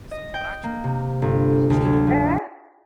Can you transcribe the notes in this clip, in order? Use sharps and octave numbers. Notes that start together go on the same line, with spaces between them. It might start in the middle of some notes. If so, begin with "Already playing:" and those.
D#5
G5
A#3
C3
G1
D2
F#3
F3